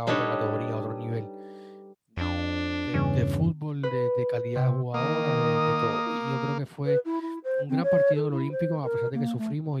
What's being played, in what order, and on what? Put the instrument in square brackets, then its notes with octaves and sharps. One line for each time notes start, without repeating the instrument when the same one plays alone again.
[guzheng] G3 D4 D#4 A4 B4 C#5
[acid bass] F2 [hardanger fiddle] D4
[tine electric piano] E2 G2 E3 [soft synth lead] C#3 [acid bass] C#4
[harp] B4
C3
[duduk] D#3 [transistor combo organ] A#3 [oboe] D#5 [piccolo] D#6
[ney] B4
E4
E4
C5
C4
C#5
A4
E4
C5
A#4
A#3
A3